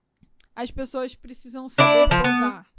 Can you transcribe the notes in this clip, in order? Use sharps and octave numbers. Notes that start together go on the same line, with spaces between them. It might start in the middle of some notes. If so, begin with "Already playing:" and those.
D4 E4 D5
F3
B3